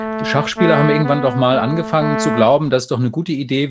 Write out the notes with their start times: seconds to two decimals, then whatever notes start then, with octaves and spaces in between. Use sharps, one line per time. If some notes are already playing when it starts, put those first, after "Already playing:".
Already playing: A3
0.57 A3
1.04 B3
1.52 A3
2.00 A3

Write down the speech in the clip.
die Schachspieler haben irgendwann doch mal angefangen zu glauben, das ist doch eine gute Idee,